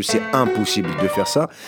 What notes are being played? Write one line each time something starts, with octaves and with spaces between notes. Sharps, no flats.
A3
F#4
F#1
D5
A#5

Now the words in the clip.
c'est impossible de faire ça,